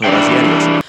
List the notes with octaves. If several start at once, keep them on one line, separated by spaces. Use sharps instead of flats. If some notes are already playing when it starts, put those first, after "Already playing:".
E3 G3 D4 G4 E5 G5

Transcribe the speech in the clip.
horas diarias,